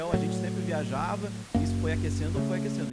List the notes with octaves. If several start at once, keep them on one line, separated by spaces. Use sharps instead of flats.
A2 F#3
F#1 F#2 A#3
C#3 A3